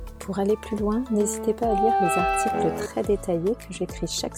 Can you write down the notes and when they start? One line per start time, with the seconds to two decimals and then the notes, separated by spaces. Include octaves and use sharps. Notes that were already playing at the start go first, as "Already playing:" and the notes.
1.19 A3
1.68 G4 G5
2.04 E5
2.52 E2 G#3